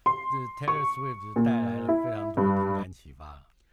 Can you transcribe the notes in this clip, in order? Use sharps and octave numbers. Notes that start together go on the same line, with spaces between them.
C6
C#6
A#2
E4
G2